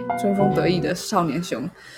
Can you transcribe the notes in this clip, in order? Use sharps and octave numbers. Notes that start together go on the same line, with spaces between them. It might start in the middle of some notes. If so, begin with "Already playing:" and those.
Already playing: B2 F#3 A#3 B4
F5
D2 D3 F#3 B3 F#5